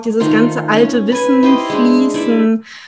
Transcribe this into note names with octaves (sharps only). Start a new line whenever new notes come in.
D#3 A3 F4 C5
C#4
B4 G#5
E4 G4 C5 D#5
G#3 D4
E4 D5 E5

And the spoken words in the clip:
dieses ganze alte Wissen fließen